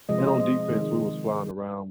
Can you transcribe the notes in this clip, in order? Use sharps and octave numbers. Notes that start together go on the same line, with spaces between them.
C3 F3 G#3 D#5
C5
D#5
D#5
D#3 G#3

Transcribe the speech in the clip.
And on defense, we was flying around.